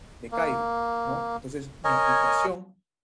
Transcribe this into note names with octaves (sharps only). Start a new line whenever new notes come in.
A#3
A#4 C#5 D#5 G#5